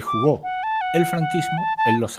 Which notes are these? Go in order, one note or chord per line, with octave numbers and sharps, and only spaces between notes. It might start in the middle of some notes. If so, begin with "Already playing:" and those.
D6
F#5
A5
F#5
F#5
A5
A5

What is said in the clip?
jugó el franquismo en los